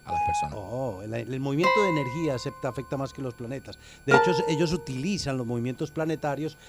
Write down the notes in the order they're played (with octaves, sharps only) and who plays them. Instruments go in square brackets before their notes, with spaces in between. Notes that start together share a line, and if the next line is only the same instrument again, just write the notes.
[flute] G#5
[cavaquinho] C5 B5
[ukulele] A#4 A5